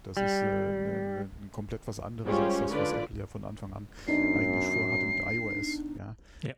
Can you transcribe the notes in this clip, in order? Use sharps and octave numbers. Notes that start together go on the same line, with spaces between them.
G3
G3 G#3 C#4 F4 G4 C5
D3 F4 B4 D5
F#2 B3 D4 D#4 C7